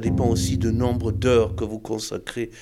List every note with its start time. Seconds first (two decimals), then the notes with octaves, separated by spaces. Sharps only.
0.05 C2 F2 G#2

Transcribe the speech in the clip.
dépend aussi du nombre d'heures que vous consacrez